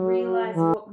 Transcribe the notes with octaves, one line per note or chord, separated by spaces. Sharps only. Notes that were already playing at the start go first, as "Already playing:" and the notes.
Already playing: F#3
E3